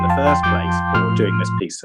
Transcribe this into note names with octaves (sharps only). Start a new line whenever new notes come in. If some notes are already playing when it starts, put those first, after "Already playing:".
Already playing: F2 F3 G5 C6
F5 A5
G5 C6
F2 F3 D6 G6
A2 F3 C6 F6